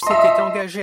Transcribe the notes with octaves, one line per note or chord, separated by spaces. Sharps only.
D#5 E5 C6